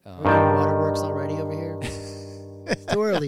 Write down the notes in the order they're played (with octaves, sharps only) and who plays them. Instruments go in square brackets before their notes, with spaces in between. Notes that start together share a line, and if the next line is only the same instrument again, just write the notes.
[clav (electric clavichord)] G2 D#3 G5 A5